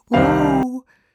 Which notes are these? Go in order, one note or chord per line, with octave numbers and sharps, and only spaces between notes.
C2 C3 D#3 G3 C4 F5